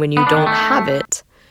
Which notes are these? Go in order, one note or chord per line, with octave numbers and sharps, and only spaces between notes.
B3
D4
D#3
A3